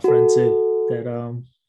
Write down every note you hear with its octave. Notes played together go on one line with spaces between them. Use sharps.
F#4 A4